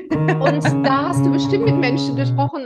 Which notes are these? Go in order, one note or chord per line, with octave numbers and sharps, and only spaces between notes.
D#3
C#3
C#3
C#3
B2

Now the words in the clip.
und da hast du bestimmt mit Menschen gesprochen.